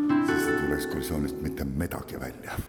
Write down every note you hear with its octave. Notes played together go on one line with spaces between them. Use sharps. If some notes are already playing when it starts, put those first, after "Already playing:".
Already playing: D4
C4 E4
F#4 A4
F#4 A4